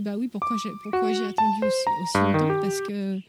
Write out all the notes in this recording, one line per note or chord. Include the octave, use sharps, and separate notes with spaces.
D6
F#4
A5
C5
A#5
G2
D#3
G4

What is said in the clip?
bah oui pourquoi j'ai pourquoi j'ai attendu aussi aussi longtemps? Parce que